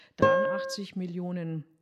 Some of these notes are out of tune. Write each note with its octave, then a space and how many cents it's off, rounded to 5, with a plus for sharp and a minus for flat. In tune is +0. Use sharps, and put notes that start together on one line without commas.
C5 +45